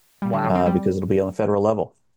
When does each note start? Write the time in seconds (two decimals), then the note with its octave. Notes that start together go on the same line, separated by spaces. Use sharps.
0.22 G3
0.33 D3
0.44 F#3
0.55 C4
0.66 G3